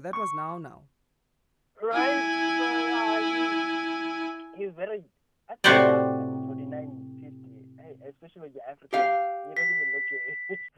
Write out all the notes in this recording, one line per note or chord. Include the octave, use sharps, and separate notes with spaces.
C#6
E4 G#5
A2 C3 F#4 G4 C5 D5
G4 F5
B6